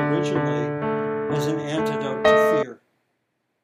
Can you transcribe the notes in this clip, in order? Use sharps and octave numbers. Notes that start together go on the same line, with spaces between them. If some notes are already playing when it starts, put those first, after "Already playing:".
Already playing: D3 A3
D3
A3
D3
A3
A3 D#5